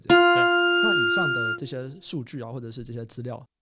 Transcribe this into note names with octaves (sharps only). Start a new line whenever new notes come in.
F4 F6